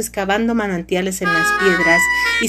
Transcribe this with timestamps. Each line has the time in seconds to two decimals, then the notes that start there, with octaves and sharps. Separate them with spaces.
1.25 G#4
1.58 F#4
1.79 B5
2.09 B5
2.25 A#4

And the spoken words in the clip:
excavando manantiales en las piedras y